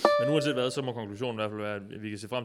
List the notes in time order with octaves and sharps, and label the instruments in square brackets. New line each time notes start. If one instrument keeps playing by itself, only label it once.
[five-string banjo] D5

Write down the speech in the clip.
Men uanset hvad, så må konklusionen i hvert fald være, at vi kan se frem